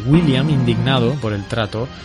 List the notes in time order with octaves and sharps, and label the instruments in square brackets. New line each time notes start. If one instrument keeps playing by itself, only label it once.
[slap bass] E3 F3 G#3 A#3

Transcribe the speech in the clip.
William, indignado por el trato,